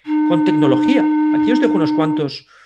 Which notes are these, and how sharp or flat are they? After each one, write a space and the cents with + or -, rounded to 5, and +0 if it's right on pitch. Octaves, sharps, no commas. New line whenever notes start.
D#4 -40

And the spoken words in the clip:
con tecnología. Aquí os dejo unos cuantos,